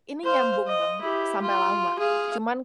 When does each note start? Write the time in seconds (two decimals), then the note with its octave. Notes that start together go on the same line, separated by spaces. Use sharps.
0.24 C5 F5
0.67 D#5
1.01 E4 G4
1.42 F4
1.98 G#4 F5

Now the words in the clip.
ini nyambung bang, sampai lama. Cuman